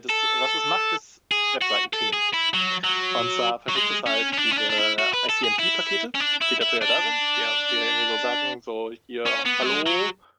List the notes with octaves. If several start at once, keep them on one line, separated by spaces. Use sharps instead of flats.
A4
G#4
F#4
A4
G#4
E4
F#3
F#3
F#3
G#3
C#4
C#4
D4
C#4
D4
D4
E4
F#4
B4
A4
G#4
E4
C#4
D4
E4
E4
D4
C#4
B3
A3
G#3
F#3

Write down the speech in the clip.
das, was es macht, ist Webseiten pingen. Und zwar verschickt es halt diese ICMP-Pakete, die dafür ja da sind, die, die ja irgendwie so sagen, so hier, hallo,